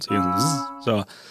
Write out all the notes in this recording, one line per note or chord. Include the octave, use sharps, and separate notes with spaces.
C#4 F5 B5 E6